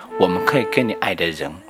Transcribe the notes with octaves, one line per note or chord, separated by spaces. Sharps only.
A4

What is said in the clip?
我们可以跟你爱的人